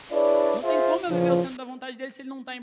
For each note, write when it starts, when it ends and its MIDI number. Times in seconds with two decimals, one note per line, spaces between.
0.12 0.56 62
0.12 0.56 64
0.12 0.56 68
0.12 0.56 71
0.12 0.56 73
0.12 0.56 74
0.63 0.93 65
0.63 0.93 68
0.63 0.93 72
0.63 0.93 76
1.10 1.41 46
1.10 1.41 49
1.10 1.41 52
1.10 1.41 53